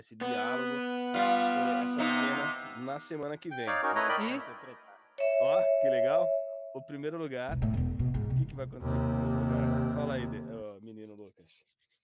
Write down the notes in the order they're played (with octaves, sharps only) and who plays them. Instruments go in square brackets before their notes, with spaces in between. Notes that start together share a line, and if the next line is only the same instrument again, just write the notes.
[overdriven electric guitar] B3
[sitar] G3 F4
C3 D#4
[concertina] G5
D#4 C#5 D5 F5
C#4 D#4 F#4 A#4
A3 E4 B4 C#5 D#5 A#5
A#4 D5 D#5 G5 B5
[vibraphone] C#5 E5
[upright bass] E1 B1
A2
E1 E2
B2
G#2 F3
C3
[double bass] D#2 C3